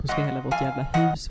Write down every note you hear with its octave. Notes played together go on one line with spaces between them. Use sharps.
C#3 G#3 D#5 F#5
F2 F5 G#5
C#3 G#3 D#5 F#5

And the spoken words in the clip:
så ska hela vårt jävla hus